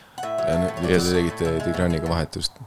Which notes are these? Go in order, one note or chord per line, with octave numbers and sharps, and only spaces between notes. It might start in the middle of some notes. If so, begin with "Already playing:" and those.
F#5
A2 E5
F#3
A3
A2
C#5
A2 D5
F#3
A3
A2
B2 E5
G#3
B2
G#3
B2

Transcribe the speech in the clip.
ja nüüd, nüüd Yes. te tegite Tigraniga vahetust.